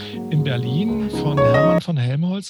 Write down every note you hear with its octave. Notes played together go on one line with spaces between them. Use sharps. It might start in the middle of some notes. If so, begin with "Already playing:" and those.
Already playing: G#2
F#3 A#3
G#2
F#3 A#3
C#2
C#3 F3 B3 D#4
C#2 C#5
D#5
D#4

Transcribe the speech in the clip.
in Berlin von Hermann von Helmholtz.